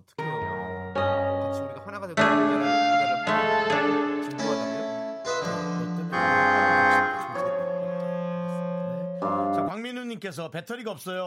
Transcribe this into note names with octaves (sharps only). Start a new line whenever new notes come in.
D#3 A#4
F#2
G2 C#4 D#5
A3 D4 G#4
F5
G#3 A3 A4
D4 G#4
A3 C#4 E4 A4
F4 B4 D#5 E5
D3 F3
G2 C4 F4 G#4 C#6 G6
F3 C#5
G2 F5